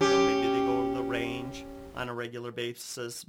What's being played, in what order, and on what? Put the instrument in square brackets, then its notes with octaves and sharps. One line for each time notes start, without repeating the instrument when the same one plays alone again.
[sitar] C#4 G4